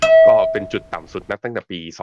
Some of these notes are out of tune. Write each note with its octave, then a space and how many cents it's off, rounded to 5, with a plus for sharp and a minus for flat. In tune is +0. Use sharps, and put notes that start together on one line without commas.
E5 -30